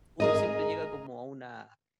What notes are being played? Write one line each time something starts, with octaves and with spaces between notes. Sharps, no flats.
G#4 A#4 D#5